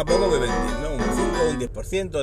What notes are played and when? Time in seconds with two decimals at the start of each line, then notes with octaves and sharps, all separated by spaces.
0.07 A#2 G3 A#3 G#4 F5 C#6
0.47 F#2 E3 F#3 B3 D6
0.68 D4 C#5 F#5
0.99 B1 G#2 F#3 A3 F#5
1.16 G#3 C#4 D4 E4 F4
1.33 B3 F#4 G4 B4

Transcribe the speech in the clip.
a poco voy vendiendo un 5 o un 10%